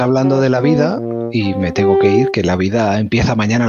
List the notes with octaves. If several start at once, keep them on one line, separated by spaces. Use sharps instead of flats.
F#3
B3
A#2
C4
G4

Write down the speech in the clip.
hablando de la vida y me tengo que ir, que la vida empieza mañana a